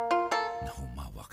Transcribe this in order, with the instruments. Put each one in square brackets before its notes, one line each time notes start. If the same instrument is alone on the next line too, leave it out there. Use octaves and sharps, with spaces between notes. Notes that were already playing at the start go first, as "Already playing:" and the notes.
Already playing: [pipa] A#3
F4
A#3 A4